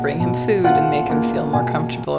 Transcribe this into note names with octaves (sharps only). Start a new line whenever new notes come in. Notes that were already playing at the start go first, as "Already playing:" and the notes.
Already playing: B2 A#3 F#5
B2
F4 F#5
A#3
B2 G#5